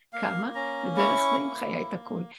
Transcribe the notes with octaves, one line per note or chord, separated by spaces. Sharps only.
A#3 F5
C#4 A#5
E4 C#6
A#3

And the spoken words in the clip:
קמה, ודרך זה היא מחיה את הכל.